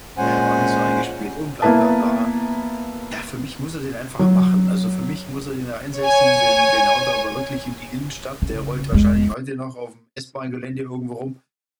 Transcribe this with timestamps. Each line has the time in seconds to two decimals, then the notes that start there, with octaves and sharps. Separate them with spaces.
0.18 A#2 G#3 C#4 C5 F#5 G#5
1.62 A#3 B3 E4 B4 A5
4.19 F#3
6.00 C#5 G#5
8.42 C#3
8.92 E2 G#3